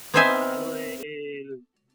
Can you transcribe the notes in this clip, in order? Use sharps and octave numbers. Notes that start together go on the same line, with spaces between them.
B3 C4 D#4 C5 E5 G#5